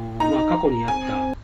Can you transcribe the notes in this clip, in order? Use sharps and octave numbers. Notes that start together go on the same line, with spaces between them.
D#4 A#5
C4 G#5